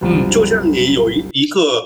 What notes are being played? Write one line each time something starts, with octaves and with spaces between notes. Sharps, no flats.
F#1 C2 F3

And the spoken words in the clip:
嗯，就像你有一一个